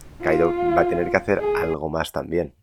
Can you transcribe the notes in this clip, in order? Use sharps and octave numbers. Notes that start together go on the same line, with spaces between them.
F4
G#4